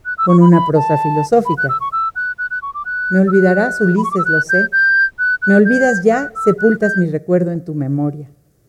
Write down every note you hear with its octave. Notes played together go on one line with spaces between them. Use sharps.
F#6
E6
C#6
B5
B5
A5
B5
F#6
E6
C#6
E6
F#6
F#6
F#6
C#6
D6
F#6
E6
F#6
B5
C#6
D6
E6
F#6
G6
G6
F#6
F#6
G6
F#6
E6
F#6
G6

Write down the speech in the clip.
con una prosa filosófica. Me olvidarás, Ulises, lo sé. Me olvidas ya, sepultas mi recuerdo en tu memoria.